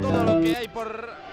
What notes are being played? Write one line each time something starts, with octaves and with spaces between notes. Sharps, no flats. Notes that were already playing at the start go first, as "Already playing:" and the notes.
Already playing: G2
E3 F5
E3 E5